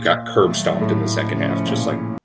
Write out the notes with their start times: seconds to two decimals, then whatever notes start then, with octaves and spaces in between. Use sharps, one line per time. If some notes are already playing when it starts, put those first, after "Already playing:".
Already playing: A#2
0.39 D#3 F#3 A3
0.81 A2
1.24 C#3 F3 A3 C#4
1.67 A#2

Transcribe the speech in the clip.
got curb stomped in the second half, just like